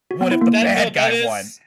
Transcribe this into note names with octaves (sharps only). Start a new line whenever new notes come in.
F#4
B3
E4
A#3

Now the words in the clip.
what if the That- bad no, guy is- won.